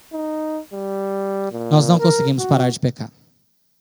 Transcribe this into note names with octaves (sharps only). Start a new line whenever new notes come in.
D#4
G3
A#2
A#4
F#4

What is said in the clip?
Nós não conseguimos parar de pecar.